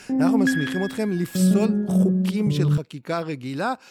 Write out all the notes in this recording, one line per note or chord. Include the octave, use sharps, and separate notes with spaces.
C4
G#6
F#3
G#3
F#3
D3